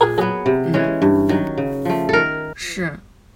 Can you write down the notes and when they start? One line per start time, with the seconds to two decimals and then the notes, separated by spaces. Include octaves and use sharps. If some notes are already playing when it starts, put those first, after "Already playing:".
Already playing: A#2 G#4
0.18 F#3 B3
0.46 C3
0.74 E3 G#3 C#4
1.02 G2
1.29 D#3 F#3
1.57 C#3
1.85 F3 A3
2.09 D#3 A4 A#4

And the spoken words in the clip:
嗯，是